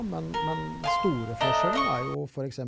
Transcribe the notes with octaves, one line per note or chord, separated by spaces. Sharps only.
A#4
F5 G#5 C6
A3 D4 D#5 A#5
D#5 E5 C#6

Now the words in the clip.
Men, men store forskjellen er jo f.eks.